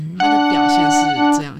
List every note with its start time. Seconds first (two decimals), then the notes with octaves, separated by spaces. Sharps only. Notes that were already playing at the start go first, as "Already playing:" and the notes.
0.20 D4 F#5
1.15 D4